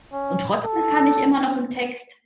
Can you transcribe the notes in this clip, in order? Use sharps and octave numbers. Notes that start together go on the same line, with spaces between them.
C#4
A4